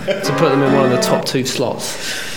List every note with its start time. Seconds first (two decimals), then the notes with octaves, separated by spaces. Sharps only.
0.23 C#4 G4 B4 C5 D#5
0.65 F#3 A3 F#4 D#5 E5 A6